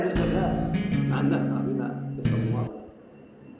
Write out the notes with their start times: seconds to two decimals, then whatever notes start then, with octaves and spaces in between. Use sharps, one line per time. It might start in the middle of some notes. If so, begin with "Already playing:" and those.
0.15 D1 A1 E3
0.74 F#3 G#3
0.92 C#3 G#3 A#3
2.25 A#2 D#3 G#3